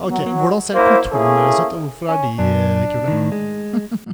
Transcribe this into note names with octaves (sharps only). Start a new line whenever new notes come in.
F#3
F#2 A#3 E4 C5
A3 A#3 C#4 E4 G#4
C#4
F#2 D4
A2 D#3
G#3